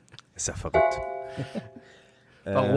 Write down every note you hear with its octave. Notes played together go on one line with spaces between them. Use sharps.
F#4 G4 C5 E5 F5 G#5